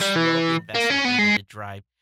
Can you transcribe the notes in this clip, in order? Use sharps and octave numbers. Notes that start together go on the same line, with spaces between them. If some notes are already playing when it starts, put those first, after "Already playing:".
G3
E3
A#3
C#4
B3
G#3